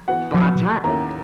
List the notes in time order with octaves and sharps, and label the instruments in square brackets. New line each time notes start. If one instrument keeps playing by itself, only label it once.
[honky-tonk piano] E3 B3 F#4 [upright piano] F#5
[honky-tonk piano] D#2 D#3 A#3 C#4 E4 [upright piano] A#5